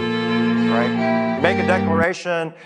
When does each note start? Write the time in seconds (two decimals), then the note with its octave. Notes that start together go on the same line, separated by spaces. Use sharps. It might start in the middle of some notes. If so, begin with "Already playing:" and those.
Already playing: A#2 F3 A#3 F4 A4
0.57 F4 A4
0.97 E4 G4
1.39 G2 E3 G3 A#3 G4 A#4